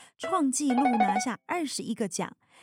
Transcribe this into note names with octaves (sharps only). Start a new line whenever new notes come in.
E5
F#5
G#5
F#5
G#5
F#5
G#5
F#5